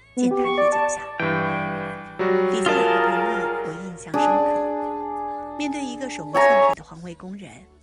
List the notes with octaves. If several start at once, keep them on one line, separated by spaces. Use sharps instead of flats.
B3
G4
C#6
D5
A5
G2 E3 G5
F#3 G3 F#4
F4 G#4 A#4 A5
D4 G#4
C#5 E5 G#5 A#5